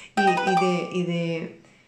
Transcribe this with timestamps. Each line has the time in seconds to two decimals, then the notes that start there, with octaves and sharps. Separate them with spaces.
0.17 G5
0.27 D#5
0.37 B4
0.47 G5
0.57 D6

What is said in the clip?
y, y, de, y, de,